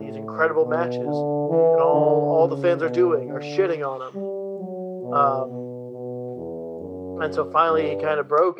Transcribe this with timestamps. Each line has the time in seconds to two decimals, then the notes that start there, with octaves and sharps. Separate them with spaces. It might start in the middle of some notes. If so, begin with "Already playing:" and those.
Already playing: A2
0.60 B2
1.04 D3
1.49 E3
1.93 D3
2.38 C#3
2.82 B2
3.26 D3
4.14 G3
4.59 F#3
5.03 B2
5.47 B2
5.92 B2
6.36 E2
6.80 F#2
7.68 G2